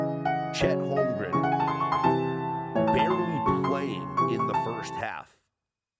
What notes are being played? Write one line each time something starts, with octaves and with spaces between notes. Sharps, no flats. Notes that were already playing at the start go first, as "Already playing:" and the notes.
Already playing: C#3 E3 D#5
F#5
C#3 F#3 C#5
D#5
C#3 E3 C#6
F#5
G#5
A5
C6
C#6
C6
C3 E3 A5
A2 E3 C#5
A5
A5
C6
C#3 F#3 C#6
C6
C3 E3 C#6
C#6
A5